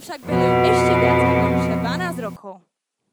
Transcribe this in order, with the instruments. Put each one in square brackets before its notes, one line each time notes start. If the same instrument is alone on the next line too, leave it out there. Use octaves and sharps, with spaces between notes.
[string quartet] F2 B2